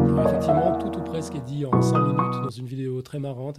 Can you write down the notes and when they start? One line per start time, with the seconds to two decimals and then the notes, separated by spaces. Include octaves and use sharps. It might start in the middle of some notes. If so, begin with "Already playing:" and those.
Already playing: E2 C#3 F#3 A#3
0.17 D#5
0.25 C#5
0.34 D#5
0.48 E5
0.57 F#5
0.65 E5
1.72 B2 F#3 B3 E4 C#6
1.95 D#6
2.19 C#6